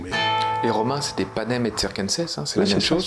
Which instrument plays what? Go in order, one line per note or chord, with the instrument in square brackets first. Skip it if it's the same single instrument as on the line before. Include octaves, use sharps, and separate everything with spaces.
[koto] A2 E3 A4 A5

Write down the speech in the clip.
Mais... Les Romains, c'était Panem et Circenses, hein, c'est la même chose.